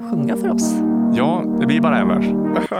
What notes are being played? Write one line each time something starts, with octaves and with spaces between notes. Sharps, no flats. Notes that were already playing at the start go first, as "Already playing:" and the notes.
Already playing: A#3
G3
D#4
D#3
A#3
G3
D#4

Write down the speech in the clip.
sjunga för oss. Ja, det blir bara en vers.